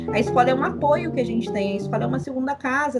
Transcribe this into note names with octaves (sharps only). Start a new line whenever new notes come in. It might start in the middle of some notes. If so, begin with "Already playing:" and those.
Already playing: E2
C#3 A4
F3 G#4
A#3 G4
E2
C#3
A#3
F2
G3
G3 G#4
G3
D3
F2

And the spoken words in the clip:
A escola é um apoio que a gente tem, a escola é uma segunda casa